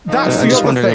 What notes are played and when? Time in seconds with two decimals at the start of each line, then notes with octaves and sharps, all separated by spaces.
0.09 D#3 F3 D#4
0.22 F#3
0.29 A3
0.35 G#3
0.49 G3 F4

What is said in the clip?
That's I'm the just other wondering thing.